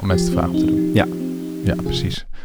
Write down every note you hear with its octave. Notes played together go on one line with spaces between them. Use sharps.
F3 G4
C4
D#4
F3
F3
C4
D#4
F3
C3 F4 G#4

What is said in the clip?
om mensen te vragen om te doen. Ja. Ja, precies.